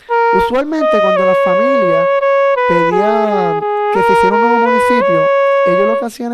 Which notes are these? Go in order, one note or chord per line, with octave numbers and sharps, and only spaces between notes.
A#4
D#5
C#5
C#5
B4
G#4
G#4
G#4
A#4
A#4
B4
C#5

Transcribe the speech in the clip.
Usualmente cuando la familia pedía que se hiciera un nuevo municipio, ellos lo que hacían